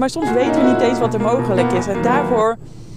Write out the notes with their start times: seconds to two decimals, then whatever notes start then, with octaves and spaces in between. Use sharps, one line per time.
0.22 G#4
0.27 A#2 F#4
0.41 C#4
0.46 A#3 D#4
0.57 E4
0.64 A#2 F#4
0.83 A#3
1.01 B2
1.20 A#3
1.39 B2
1.57 A#3 B3
1.76 E2
1.94 D#3 F#3 A#3
2.05 B3
2.13 E2 A#3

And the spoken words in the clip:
Maar soms weten we niet eens wat er mogelijk is. En daarvoor,